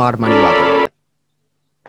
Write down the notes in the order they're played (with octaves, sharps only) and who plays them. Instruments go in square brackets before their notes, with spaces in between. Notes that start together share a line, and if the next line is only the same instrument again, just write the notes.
[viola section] C#4 F4 A4 A#4 D5 B5